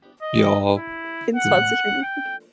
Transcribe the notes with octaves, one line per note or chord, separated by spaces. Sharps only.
D#5
E4
F#5
G5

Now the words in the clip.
Ja, In Genau. 20 Minuten.